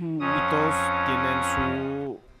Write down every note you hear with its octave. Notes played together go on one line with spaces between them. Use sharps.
F2 C#4 D#6